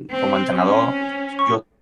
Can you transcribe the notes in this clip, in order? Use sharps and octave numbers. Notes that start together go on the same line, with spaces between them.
C4
C#4
C#6